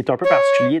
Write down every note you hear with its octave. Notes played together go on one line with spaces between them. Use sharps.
C#5